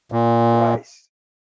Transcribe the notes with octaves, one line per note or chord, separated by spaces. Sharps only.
A#2